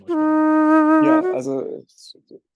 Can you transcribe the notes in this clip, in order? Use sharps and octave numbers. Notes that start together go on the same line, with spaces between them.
F4
D#4
F#4